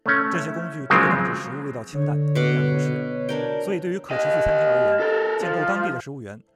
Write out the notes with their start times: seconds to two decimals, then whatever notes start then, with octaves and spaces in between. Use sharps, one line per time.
0.06 A3 C#4
0.35 E4
0.90 C#3 F3 F#3 G#3 A#3 C4
1.94 D3 C#5
2.35 B2 F#5 D6
3.29 D4 A#4 G5
4.11 G4 D#5
5.00 A4 A#4
5.41 F3